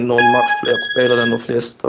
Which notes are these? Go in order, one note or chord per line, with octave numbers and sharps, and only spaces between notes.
G#5
G#6